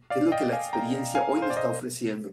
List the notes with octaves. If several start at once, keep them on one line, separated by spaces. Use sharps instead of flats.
D5 F5
D#5 G5
F5 G#5
G5 A#5
F5 G#5
C5
D5
C5 D#5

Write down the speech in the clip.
¿Qué es lo que la experiencia hoy me está ofreciendo?